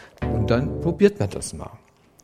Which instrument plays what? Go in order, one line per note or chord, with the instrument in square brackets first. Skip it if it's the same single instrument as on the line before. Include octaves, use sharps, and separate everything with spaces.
[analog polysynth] D2 G#2 B2 D3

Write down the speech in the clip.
Und dann probiert man das mal.